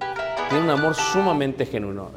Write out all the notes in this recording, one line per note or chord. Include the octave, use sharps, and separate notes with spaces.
G4 B4 G#5
E4 A#4
B3 E4 G#4 D5
B4 D#5 G5 A5
D6 F#6
G4 A4 F#5 A5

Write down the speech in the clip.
tienen un amor sumamente genuino.